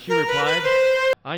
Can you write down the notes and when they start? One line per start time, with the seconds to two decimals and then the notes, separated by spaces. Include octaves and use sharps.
0.09 A#4
0.28 B4
0.46 B4
0.64 C5